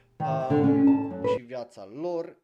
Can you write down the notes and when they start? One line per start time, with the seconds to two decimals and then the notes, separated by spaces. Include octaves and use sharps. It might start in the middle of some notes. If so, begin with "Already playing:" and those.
0.20 D#3
0.50 D3
0.64 C#4
0.87 A5
1.10 F#2
1.24 B4